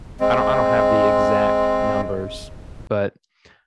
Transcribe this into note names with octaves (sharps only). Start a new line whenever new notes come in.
G#3 C4